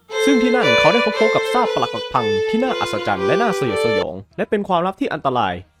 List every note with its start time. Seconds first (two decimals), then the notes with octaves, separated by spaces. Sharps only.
0.11 A4 C5
0.61 B4 D5
1.12 A4 C5
1.63 B4
2.15 A4
2.66 F4 B4
3.16 G4 B4
3.68 A4 D5